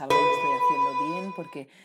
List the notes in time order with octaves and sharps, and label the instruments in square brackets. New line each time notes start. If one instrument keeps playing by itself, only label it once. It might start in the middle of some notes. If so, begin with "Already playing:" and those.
[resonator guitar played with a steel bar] B4